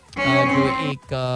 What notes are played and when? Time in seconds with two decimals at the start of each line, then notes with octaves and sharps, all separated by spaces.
0.17 C#4
0.48 C4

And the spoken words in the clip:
जो एक